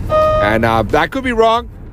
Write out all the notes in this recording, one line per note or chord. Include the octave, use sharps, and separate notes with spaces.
D#5